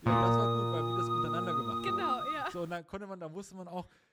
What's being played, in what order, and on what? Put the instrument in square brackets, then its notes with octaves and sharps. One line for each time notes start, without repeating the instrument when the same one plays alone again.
[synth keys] A#2 [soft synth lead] D#6